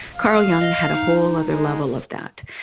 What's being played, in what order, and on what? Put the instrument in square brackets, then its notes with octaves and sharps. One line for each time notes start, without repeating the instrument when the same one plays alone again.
[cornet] F5
[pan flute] D#5
D#4
[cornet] G#3